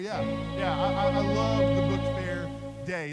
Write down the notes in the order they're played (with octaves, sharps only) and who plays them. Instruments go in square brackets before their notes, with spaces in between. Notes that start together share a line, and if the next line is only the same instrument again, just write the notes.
[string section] A1 C#4